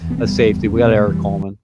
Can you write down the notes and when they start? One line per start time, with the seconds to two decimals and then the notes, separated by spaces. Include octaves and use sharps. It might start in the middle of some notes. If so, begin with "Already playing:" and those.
Already playing: E2
0.10 E1 B3
0.18 C4
0.25 G3 B3
0.35 E2
0.59 F1
0.65 D4
0.75 C4
0.83 B2 B3
0.97 A3
1.07 F1 E3 G3